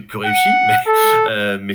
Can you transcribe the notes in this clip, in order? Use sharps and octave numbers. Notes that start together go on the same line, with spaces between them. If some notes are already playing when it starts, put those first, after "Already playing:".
F#5
A4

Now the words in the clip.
plus réussi, mais, mais